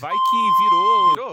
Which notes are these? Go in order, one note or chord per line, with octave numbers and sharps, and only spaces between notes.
C6